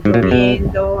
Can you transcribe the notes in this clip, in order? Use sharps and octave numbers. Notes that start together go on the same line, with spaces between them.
G#2
A#2
F#2
B2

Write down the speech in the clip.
lloviendo,